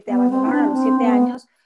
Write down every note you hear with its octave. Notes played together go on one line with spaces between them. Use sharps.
B3
C4
E4
D4
C4
B3